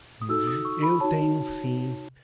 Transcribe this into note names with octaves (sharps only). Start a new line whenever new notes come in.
D#6
D#4 F#4 A4 E6
D#6
C#6
B5
D#4 F#4 C#5 A5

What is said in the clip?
Uhum. Eu tenho um fim,